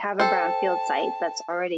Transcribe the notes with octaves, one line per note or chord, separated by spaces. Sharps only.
A4 C5 G5 A5